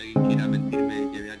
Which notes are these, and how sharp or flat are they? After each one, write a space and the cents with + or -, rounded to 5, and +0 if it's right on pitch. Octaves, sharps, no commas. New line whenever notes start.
D3 +0 G#3 +0 C4 +0
C#4 +10 G#4 +0